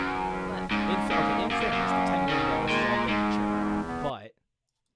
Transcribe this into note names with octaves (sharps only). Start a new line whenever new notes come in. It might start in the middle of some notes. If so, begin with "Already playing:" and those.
Already playing: F#2 E3
C#4
G#2 C#4
G#2 A#3
F#2 A#3
G#2
F#2
C#4
G#2 D#3
A#2 G#3
G#2 G#3
E2
B3